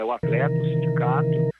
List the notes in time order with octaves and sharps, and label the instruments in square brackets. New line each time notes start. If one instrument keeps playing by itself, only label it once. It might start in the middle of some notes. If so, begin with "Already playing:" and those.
[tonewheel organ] C3 D#3 E3 A#4